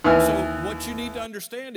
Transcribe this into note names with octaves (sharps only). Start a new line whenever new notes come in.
D#2 E3 F6